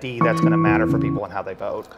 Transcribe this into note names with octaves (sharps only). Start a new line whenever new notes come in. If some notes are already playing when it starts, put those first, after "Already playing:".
E3 C#6
E3
E2
C#3